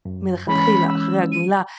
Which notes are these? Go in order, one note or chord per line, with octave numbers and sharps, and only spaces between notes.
F#2
E3 G#3 C#4 B5
E6
D#7